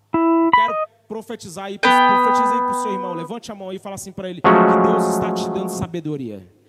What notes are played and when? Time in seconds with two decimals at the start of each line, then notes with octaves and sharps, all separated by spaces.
0.14 E4
0.53 B5
0.68 D#5
1.83 B3 G5
4.44 F3 F#3 G#3 A3 C#4 F#4